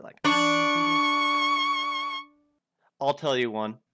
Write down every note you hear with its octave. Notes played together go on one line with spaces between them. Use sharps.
D4 C#6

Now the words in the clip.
Like I don't want to do this. I'll tell you one.